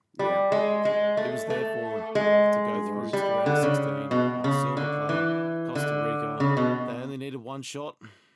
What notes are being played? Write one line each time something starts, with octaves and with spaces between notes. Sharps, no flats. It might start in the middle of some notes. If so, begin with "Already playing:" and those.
G3
G#3
G#3
A3
A3
G#3
G3
D3
C#3
B2
C#3
D3
E3
D3
C#3
B2